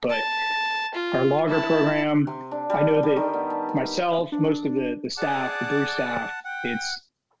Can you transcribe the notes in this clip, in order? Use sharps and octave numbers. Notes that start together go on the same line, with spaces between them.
A5
F4
E4 A5
C3
D4
G3
G3
D#3
B3
A5
B5
D4
G#4 D5 F#5 A5 D6
F#5 G5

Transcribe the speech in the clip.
But our lager program, I know that myself, most of the the staff, the brew staff, it's